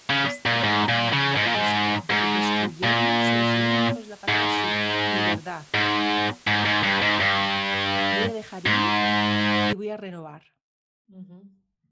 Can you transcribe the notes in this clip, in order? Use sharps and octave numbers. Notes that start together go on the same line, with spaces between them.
C#3
A#2
G#2
A#2
C#3
G#2
A#2
G#2
G#2
A#2
G#2
G#2
G#2
G#2
G2
G#2
G2
G#2